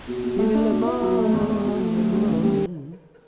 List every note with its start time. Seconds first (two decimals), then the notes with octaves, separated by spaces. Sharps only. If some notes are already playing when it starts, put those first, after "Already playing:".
0.07 B2
0.24 B2
0.39 A3
0.55 D4
0.70 B2
0.86 E4
1.01 F#3
1.17 A3
1.33 E2
1.49 E2
1.65 B2
1.80 A3
1.96 D2
2.12 D2
2.28 C#3
2.43 G3